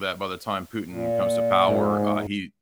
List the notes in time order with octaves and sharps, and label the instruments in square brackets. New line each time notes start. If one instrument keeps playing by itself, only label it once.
[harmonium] A#2
[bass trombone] G#2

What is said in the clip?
that by the time Putin comes to power, uh, he